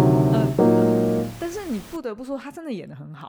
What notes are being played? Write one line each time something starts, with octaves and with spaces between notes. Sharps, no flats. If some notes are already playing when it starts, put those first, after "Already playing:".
Already playing: D2 C3 D#3 F#3
A#2 F#3 A#3 D#4